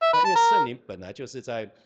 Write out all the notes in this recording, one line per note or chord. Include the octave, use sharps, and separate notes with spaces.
E5
B4
A5
A#4